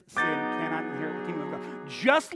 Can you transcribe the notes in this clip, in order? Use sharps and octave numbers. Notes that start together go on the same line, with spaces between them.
F#3 B3 D#4 G#4 D6 G6 A6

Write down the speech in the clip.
sin cannot inherit the kingdom of God. Just